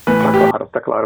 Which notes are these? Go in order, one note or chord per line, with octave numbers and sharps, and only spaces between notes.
A2 E3 A3 B4
G4